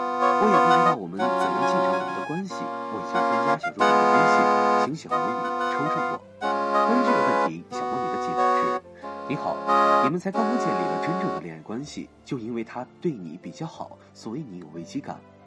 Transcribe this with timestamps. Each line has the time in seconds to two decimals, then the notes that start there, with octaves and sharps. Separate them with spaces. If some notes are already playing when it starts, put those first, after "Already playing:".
Already playing: B3 F4
0.21 C#5
0.53 C#5
0.70 F#5
0.86 D#5
1.18 F#3 C#4 F4 F#5
1.40 F#5
1.62 G#5
1.93 G#5
2.00 F#5
2.07 G#5
2.50 A#3 C#4 F4
3.14 F#5
3.32 F5
3.48 F5
3.63 F5
3.80 G#3 B3 F4 F#5
4.13 F5
5.10 B3 F4 D#5
5.27 F5
5.44 F#5
5.60 F#5
5.73 F5
5.85 D#5
5.97 F5
6.41 G#3 C#4 F4 F#5
6.74 D#5
7.07 B4
7.72 B3 F#4
8.38 C#5
9.03 G#3 C#4 F4
9.68 D#5
10.34 G#3 C#4 F#4